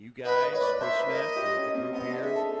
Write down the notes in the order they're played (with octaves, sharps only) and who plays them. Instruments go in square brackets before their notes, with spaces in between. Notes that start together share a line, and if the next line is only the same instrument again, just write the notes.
[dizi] B4 [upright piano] D#5
[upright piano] D#5
[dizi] B4 [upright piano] C#5
[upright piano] D5
[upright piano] C5 [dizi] E5
[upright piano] B4
[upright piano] A#4 [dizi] E5
[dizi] D#5
[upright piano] G4
C#4
C4
[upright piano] B3 [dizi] D#5
[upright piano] D4
[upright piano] G#4 [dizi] E5
[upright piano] A4